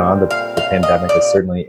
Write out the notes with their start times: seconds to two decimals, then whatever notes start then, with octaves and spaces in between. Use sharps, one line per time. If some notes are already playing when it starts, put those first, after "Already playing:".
Already playing: A#2 G3 C4
0.31 F5
0.57 F5
0.83 D#5
1.09 D5